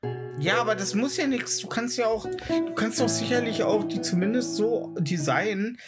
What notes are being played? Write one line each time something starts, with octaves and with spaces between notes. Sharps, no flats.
B2 G#4
A4
B4
F#4
E4
A2 E3 E4
D#4
D#4
B3
C#4
D#4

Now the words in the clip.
Ja, aber das muss ja nichts. Du kannst ja auch, du kannst doch sicherlich auch die zumindest so designen.